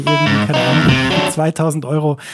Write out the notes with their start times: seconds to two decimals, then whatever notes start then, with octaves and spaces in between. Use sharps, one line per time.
0.07 E4
0.26 G#2
0.54 B3 D#4
0.72 E2
0.88 C3
1.10 F#3 D4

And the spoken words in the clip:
irgendwie, keine Ahnung, 2000 Euro